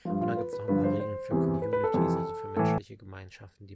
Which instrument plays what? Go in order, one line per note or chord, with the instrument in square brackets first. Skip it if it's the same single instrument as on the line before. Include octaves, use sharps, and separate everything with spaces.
[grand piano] G2 F3 F4
F4
B4
B4
G2 D3 F3 B4
C5
C5
E2 C3 E3
B4
B4
A4
F2 C3 E3
A2 E3 A4